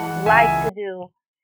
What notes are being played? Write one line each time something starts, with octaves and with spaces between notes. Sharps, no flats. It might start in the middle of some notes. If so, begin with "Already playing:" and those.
Already playing: E3 G#3 F#5 A5
C#2 E5 G#5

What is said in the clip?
like to do,